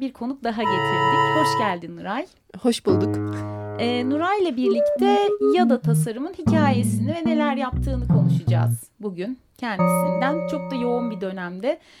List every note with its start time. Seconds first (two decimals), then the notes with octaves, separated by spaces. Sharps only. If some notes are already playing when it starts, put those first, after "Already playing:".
0.63 A2 C#3 A4 A#5 B5
2.89 G#2
4.63 G4
4.75 D5
4.97 B3
5.24 G#4
5.39 G#4
5.57 A#3
5.82 D#3
6.46 A2 G3 A3 A#3
7.25 A#3
7.73 D#1 B1
8.10 C3 D#3 F3
8.47 A#2
9.79 F3 C#5 D5 A#5 D#6 C#7